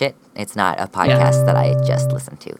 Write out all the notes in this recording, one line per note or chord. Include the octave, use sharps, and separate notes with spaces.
C3 D5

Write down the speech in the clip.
it. It's not a podcast that I just listen to.